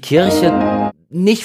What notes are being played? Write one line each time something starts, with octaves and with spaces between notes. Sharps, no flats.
F5
G#2 A#4 D#5
C5 F5
G#3 C4
D#5 G#5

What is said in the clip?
Kirche nicht